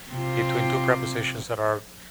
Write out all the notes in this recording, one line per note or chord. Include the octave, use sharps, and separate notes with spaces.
C3 C4 F4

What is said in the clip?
between two prepositions that are